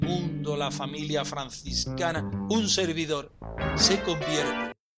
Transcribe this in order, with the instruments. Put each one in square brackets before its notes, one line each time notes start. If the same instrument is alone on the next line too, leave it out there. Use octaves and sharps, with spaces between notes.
[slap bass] D3 D#3 G3 C#4
[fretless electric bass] A#1
C3
G2
G2
[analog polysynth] A1
A1 D2 C3 D#3 G#3 C#5
C2 G2 A3 F5 A#6
C5
F#4 D5 E5
A#3 D4 G4 B4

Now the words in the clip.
mundo, la familia franciscana, un servidor, se convierte